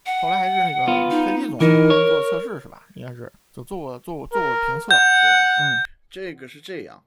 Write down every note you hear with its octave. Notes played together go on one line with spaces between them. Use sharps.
F#5
B3 F4
D#4
E3 D#4 A#4
C#5
A#4
F#5 G6